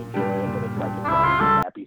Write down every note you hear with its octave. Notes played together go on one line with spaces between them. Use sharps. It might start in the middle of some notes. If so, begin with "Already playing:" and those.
Already playing: A#2
G3 D4 G4
A#2
G3 D4 G4
D4
C#2 E4
F4
C#3 G3 C#4 A4